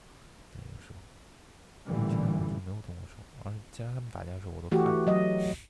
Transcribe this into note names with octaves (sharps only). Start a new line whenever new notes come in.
A1 G2 A#2 D3 E3 G3
E3 A3 F#4 G4
F#3 D#5